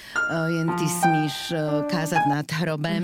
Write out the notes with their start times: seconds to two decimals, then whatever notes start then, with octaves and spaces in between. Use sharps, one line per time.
0.16 F6
0.68 F3
1.03 G5
1.68 D4
2.16 G#5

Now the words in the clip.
Uh, jen ty smíš uh, kázať nad hrobem.